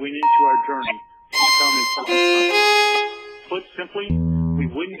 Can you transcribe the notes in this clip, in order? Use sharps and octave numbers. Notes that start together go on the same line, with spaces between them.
A#5
C6
F4 C5
G#4
E2